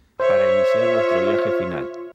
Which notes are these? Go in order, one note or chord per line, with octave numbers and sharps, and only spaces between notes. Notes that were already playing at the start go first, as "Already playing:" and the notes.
C5 C#5 E5
F4